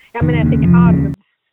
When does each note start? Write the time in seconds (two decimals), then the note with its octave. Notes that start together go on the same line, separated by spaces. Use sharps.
0.21 F1 D#3
0.42 D#2 C#3
0.63 F1 F3
0.84 D#2 C#3